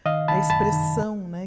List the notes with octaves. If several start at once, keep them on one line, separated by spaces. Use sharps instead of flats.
D#3 D#5 F5
D#3 A5 B5
F#2 A5 B5
D#3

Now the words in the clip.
a expressão, né?